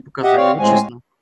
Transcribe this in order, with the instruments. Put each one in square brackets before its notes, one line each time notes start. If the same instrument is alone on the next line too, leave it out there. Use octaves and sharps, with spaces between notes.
[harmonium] G4 D#5 E5 F#5
C4 C#5 D5 F5
A2 G#3 C4 G#5